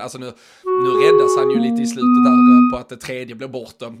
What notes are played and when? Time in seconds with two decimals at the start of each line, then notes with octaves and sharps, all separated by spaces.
0.66 F#4
0.94 G#4
1.55 A#3
2.02 B3 D#6